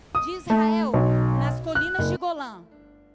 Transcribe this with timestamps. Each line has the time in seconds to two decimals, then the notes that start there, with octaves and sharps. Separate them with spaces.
0.15 D#6
0.50 A3
0.94 B1
1.75 F#6
1.99 F#1